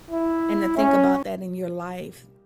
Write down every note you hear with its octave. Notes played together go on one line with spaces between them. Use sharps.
E4
C#4